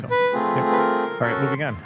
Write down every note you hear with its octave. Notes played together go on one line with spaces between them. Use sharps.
B4
A3 C4 F4 G#4
B4
A#4
C#4 F#4 A4 A#4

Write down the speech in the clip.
So, yep. All right, moving on.